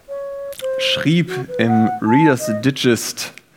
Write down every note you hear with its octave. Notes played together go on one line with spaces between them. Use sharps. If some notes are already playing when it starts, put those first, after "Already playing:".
C#5
C5
F#4
B4
F#5
A5
D#5